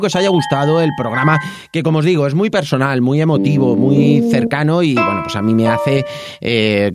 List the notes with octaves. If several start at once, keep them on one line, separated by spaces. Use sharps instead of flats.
A5 G7
G#5 G#6 A#6
C6 G6 B6 C7
G2
A#3
E4 E5 C6
D5 A#5